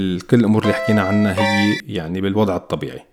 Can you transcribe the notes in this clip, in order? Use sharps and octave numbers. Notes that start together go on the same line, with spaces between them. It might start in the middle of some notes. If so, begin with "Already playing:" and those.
C5 E5
C#5 G5 A#5 A6 B6 D7